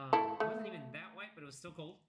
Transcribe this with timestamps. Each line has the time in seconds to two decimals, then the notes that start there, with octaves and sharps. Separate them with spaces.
0.13 E4 A4
0.40 A3